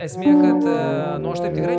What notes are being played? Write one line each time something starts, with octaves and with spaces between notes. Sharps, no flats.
F#3
F#3 D4
A#3
A#3
C#3
F3
D#2
F3
D#2
F3